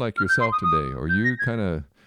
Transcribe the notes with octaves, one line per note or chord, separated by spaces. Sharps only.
F6
G6
C6
D#6
D#6
G6
A#6
G#6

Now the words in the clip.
like yourself today," or you kind of